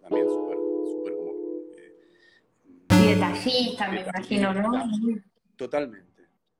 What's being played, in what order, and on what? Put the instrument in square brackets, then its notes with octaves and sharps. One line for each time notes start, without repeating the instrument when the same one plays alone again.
[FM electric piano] D#4 F4 G#4 A4 B4
[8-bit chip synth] G#2 F#3 D4